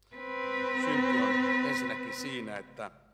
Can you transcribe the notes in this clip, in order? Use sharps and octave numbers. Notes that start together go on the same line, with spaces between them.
C4 B4